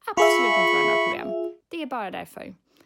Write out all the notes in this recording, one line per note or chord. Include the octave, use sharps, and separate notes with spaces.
F4 G#4 E5 B5 C#6